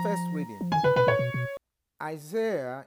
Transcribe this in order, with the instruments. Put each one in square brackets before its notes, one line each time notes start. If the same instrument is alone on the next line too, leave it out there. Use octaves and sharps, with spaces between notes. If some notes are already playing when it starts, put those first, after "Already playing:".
Already playing: [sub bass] F3 [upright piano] A#5
[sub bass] F3
[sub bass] D#3 [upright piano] G#5
[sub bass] C#3 [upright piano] B4
[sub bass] B2 [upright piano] B4
[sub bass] A#2 [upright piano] C#5
[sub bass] B2
B2